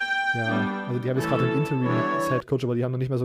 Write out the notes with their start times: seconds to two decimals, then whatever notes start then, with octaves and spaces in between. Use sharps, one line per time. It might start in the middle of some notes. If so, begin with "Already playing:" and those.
Already playing: G5
0.47 G3 B3 D4
1.15 E3 A3 C#4 A4
1.83 E3 G3 B3 D4 C#5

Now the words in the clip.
ja, also die haben jetzt gerade einen Interim-Head-Coach, aber die haben noch nicht mal so